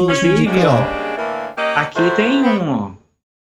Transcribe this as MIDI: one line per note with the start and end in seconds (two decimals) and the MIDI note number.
0.08 0.38 61
0.46 1.14 49
0.46 1.14 55
0.46 1.14 56
0.46 1.14 58
0.46 1.14 62
1.17 1.49 45
1.17 1.49 50
1.17 1.49 52
1.17 1.49 58
1.57 1.84 58
1.57 1.84 61
1.57 1.84 67
1.57 1.84 75
1.96 2.39 46
1.96 2.39 52
1.96 2.39 66
1.96 2.39 69
1.96 2.39 72
2.42 2.55 59
2.42 2.55 60